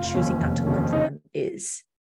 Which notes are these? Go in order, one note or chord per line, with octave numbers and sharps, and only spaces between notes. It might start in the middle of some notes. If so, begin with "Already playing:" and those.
Already playing: F1 F4 F5
D#2 C#3 F3 C#4
F1
D#2 C#3 F3 C#4
D#4 D#5